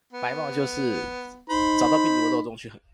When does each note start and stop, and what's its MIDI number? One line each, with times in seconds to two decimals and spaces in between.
0.13 1.43 59
1.50 2.41 63
1.50 2.42 72
1.50 2.42 83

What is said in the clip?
白帽就是找到病毒的漏洞去